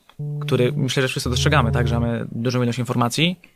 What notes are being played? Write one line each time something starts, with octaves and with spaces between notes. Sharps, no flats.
D3
E2 C#3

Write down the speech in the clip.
który myślę, że wszyscy dostrzegamy, tak, że mamy dużą ilość informacji,